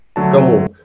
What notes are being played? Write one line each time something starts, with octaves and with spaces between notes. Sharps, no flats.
D3 F#3 A3 A5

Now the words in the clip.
Кому?